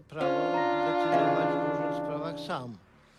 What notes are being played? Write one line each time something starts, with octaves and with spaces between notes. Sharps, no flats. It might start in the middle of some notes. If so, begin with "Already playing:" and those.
C#4 D4 F4 C5
A#5 A#6
C#3 E3 D#5 F5